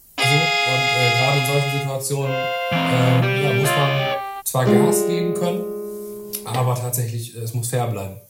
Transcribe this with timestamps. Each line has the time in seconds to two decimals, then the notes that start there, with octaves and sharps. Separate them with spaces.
0.18 G#4 F5
2.23 C5 F5
2.72 E3 C4
3.23 G4 D5
3.65 F4 C#5 D#5
3.99 G4
4.65 G3 G#3 F4